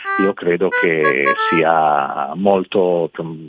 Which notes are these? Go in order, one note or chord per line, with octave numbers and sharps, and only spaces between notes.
G4
B4
C#5
C#5
A4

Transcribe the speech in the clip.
io credo che sia molto,